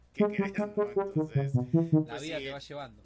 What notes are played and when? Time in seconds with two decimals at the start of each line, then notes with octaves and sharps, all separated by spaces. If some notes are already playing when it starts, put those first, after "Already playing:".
0.20 G#3
0.38 G3
0.58 G#3
0.77 G#3
0.96 G3
1.15 D#3
1.35 C#3
1.54 B2
1.73 E3
1.92 D#3